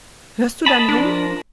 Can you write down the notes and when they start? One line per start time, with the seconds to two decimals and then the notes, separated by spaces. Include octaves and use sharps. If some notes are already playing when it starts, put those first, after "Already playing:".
0.66 D#5 A5 B5
0.89 F3 D4 A#4